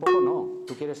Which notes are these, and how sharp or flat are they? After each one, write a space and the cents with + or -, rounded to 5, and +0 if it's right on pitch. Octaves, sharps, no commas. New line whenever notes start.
F#4 -20